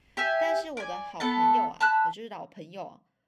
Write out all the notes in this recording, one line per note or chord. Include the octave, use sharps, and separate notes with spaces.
G4 E5 G#5
D5 G#5
B3 A4 A5
A5 B5 E6 F#6